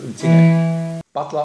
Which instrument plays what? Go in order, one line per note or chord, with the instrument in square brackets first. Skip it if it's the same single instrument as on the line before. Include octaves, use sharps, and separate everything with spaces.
[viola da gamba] E3